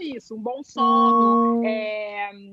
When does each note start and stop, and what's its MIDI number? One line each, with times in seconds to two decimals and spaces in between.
0.78 1.86 58
0.78 1.49 85